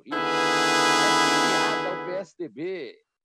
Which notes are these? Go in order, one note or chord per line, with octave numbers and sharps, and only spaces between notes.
D3 D#3 B3 E4 G#4 B4